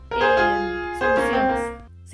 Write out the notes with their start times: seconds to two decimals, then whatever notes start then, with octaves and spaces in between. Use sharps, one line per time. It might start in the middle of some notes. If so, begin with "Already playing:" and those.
0.11 A#4
0.21 G#4 C5
0.37 F4 G#4
1.01 G#4 C5
1.17 A#3 C#4
1.33 C4
1.49 A#3